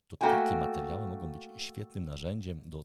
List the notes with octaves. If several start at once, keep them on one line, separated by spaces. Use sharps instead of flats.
A3 A#3 F#4 G5 G#5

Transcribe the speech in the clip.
to takie materiały mogą być świetnym narzędziem do